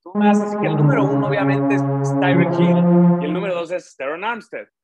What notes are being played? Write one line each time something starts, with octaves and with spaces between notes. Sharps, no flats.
G#3
G#3
G#3
D#3
D3
C#3
C#3
F3
E3
F3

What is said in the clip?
Tú vas a decir que el número uno, obviamente, es Tyreek Hill y el número dos es Teron Armstead.